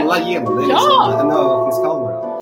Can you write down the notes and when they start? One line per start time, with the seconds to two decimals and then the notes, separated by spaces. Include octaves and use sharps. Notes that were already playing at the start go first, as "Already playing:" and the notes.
Already playing: G3 A#3 D#4
0.47 F#4
1.05 F3 A3 C#4 E4 G4
1.34 F#4
2.21 G3 B3 D4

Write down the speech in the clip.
kollar igenom. Det är Ja! liksom en övervakningskamera.